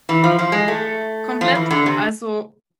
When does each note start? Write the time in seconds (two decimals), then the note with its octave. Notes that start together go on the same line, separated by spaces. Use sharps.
0.09 E3
0.24 F3
0.39 F3
0.52 G#3
0.68 A3
1.41 F3
1.55 E3
1.71 D3
1.86 C3